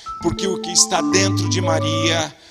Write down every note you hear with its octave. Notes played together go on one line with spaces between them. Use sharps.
E6
A3
A4
G5
C6
D4
G#2
B3
C#5
D6
D#4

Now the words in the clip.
porque o que está dentro de Maria